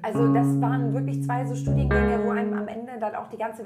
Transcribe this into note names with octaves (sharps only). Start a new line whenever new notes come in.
C#3
C#2
G#3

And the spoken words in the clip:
Also das waren wirklich zwei so Studiengänge, wo einem am Ende dann auch die ganze